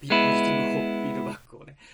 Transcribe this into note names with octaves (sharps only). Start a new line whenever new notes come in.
G#3 B3 E4